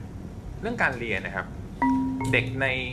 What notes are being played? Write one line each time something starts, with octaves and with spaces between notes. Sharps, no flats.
C4
A#2